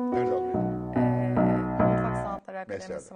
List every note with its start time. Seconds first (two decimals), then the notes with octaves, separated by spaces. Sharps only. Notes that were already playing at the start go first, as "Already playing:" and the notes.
Already playing: B3
0.12 F#4
0.54 B1
0.96 B2
1.37 B1
1.79 B1